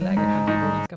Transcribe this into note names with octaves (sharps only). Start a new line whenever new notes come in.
F#3
G3
G#2 G#3
G#2
G3